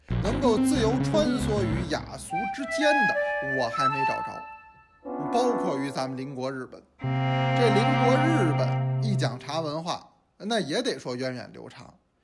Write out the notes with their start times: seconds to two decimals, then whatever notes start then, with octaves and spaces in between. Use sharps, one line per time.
0.10 A#1
0.24 G#1
0.44 B3
0.57 C4
0.75 C2
0.86 C#3
1.00 C#3
1.13 G#3
1.25 B3
1.40 C#2
1.57 A2
1.71 C2
2.32 G5
2.59 E5
2.80 G#5
3.13 D5
3.74 E6
3.90 A5
5.06 B3 C#4 D4 E4 F4 B4
7.04 C3 A#3 C4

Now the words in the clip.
能够自由穿梭于雅俗之间的，我还没找着。包括于咱们邻国日本。这邻国日本一讲茶文化，那也得说源远流长，